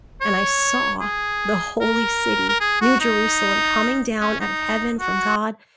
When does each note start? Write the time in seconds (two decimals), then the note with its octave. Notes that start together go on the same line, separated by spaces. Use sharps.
0.21 C#5
1.01 G#4
1.81 A#4
2.49 A#4
2.61 G#4
2.81 F#4
3.00 D#4
4.20 C#4
4.40 D#4
5.00 F#4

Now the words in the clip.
And I saw the holy city, New Jerusalem, coming down out of heaven from God,